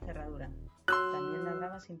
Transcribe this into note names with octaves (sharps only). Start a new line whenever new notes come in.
D#1
F#3 C6 E6 F#6